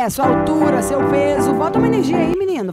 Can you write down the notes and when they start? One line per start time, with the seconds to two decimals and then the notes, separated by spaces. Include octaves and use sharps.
0.22 G2 E3 G3 D4
0.61 G2 E3 G3 D4
0.99 G2 E3 G3 D4
1.37 G2 E3 G3 D4
1.75 C2 C3 E3 A3 C4
2.13 C3 E3 A3 C4